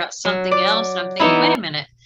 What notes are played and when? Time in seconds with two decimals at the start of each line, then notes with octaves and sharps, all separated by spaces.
0.25 F#3
0.51 D5
1.20 E3 B3 D#4 E4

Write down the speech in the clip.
out something else. And I'm thinking, wait a minute,